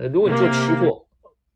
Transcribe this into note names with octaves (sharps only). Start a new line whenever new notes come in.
C3 A#3